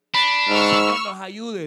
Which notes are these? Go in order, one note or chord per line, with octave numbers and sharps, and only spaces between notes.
D4 B5 B6
G#2 C#6 E6 F6